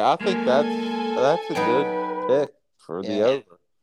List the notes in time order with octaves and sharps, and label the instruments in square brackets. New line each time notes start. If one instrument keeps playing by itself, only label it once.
[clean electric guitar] G#3 A#3 [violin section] A4 G#5
[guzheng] F#3 B3 D#4 [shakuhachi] B4 [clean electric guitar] G5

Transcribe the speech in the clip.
I think that's that's a good pick for the over.